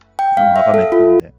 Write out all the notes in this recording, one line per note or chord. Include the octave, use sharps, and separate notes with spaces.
G5
F5
E5
A4
F4